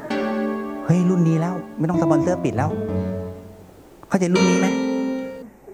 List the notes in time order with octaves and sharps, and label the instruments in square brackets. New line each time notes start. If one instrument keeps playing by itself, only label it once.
[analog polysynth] A3 D4 G4 C#5
[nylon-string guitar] E4
F2
G#2
A3
F#2
[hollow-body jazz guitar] G3 A3 [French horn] C4 [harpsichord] A#4